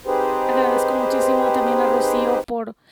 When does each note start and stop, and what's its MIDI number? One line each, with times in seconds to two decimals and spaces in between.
0.06 2.39 60
0.06 2.39 63
0.06 2.39 67
0.06 2.39 68
0.06 2.39 71
0.06 2.39 72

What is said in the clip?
Agradezco muchísimo también a Rocío por